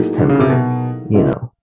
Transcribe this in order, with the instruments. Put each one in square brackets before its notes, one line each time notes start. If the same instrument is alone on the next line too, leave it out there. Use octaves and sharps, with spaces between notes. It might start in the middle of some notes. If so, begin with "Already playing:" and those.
Already playing: [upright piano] A2 F#3 A#3 D#4 G#4
[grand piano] D3
C#3
C3
B2
[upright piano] B2 G#3 C#4 E4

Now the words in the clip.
is temporary you know?